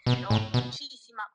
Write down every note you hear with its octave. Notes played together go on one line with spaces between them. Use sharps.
B2
A2
B2